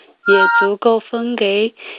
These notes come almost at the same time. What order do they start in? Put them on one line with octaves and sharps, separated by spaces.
F6 G6 A#5